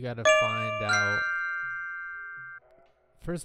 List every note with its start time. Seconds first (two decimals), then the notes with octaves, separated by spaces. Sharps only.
0.25 D#5 D6 D7 F7
0.89 F6 G6 C7